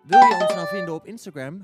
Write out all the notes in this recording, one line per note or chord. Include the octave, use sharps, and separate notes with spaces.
G5
B5
A5
D#5
D5